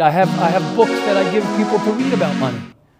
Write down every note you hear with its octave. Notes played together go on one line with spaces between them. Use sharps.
D#3 F#3 A#3
A#3 C#4 F#4 A#4 C#5
G#3 B3 E4
C#3 F#3 A#3